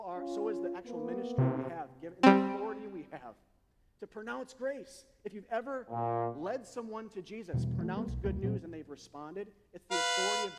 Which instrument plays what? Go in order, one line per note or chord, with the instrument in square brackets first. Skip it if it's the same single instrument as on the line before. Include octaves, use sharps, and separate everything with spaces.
[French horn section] C#4 F4
A#3 B3
[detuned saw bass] C3
[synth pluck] G3 C4
[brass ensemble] A#2
[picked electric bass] E2 B2 E3 G3
E3 G3 A3
G3 A#3 B3
B1
E1 C#2 G3 A#3
A#2 F#3 C4
[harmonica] B4 F5